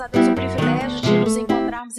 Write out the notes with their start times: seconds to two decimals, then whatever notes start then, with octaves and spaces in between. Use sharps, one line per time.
0.14 G3 B3 E4 G4
0.36 F#2
0.58 D#3 F#3 B3
0.81 D2
1.03 C3 F3 G#3
1.26 A3
1.49 C4 E4 G4